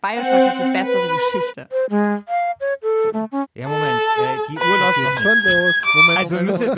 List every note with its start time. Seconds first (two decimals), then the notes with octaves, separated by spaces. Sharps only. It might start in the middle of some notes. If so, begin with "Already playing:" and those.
0.16 C4 F#5
0.84 B4
1.72 C5
1.90 G#3
2.28 F5
2.60 C#5
2.83 A4
3.14 A3
3.32 C#4
3.68 A4
4.58 B4
5.20 G#6
5.86 D6